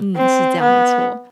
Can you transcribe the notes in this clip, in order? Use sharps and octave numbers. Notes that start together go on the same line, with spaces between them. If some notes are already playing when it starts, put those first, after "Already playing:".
C4
B3